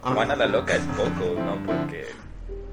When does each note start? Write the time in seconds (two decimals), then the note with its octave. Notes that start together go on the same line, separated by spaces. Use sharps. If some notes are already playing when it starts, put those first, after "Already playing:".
0.09 C3 G3 D4 A4
0.24 D2
0.41 C3 G3 D4 A4
0.56 F1
0.72 F2 D3
0.89 F1
1.05 F2 D3
1.20 G2
1.36 D3 F3 C4 E4
1.52 G2
1.68 D3 F3 C4 E4